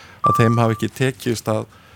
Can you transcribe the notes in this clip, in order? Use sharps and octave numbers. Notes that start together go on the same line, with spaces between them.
D6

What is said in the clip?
að þeim hafi ekki tekist að